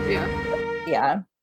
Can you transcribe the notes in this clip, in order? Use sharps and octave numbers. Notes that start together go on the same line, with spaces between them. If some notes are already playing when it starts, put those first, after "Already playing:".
Already playing: E2 D3 G3 B3 A#4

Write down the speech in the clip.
Yeah yeah.